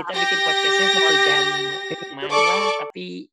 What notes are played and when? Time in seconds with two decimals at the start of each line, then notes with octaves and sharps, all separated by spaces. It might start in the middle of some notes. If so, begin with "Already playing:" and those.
0.14 G4 A#6
2.31 A4 D5 C#6 D6